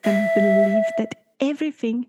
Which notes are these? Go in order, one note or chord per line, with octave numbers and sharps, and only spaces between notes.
E5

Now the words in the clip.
and believe that everything